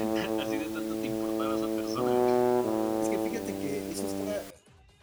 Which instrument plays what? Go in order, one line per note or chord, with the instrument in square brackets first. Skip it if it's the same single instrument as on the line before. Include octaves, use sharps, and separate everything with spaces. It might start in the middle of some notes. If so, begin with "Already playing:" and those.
Already playing: [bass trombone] A2
A2
B2
A2
G2
G2